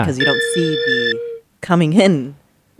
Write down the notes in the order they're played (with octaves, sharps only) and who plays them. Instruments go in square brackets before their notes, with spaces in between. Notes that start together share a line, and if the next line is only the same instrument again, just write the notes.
[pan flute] A#4 [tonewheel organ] A6